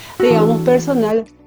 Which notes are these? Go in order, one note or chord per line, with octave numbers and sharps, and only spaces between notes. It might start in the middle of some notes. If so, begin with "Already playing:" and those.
F#4
A4
E3
D4